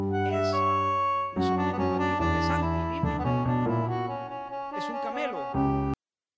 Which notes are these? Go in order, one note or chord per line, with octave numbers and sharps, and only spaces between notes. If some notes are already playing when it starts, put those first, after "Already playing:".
Already playing: G2 G3
F#5
E5
C#5
F#2 F#3 F#4
D4
B3
F#2 F#3 C#4
D4
E2 E3 D4
E4
D2 D3 D4
B3
B2 C#4
B2 D4
A#2 E4
F#4
C#4
C#4
C#4
D4
C#4
B3
C#4
C#2 C#3 G4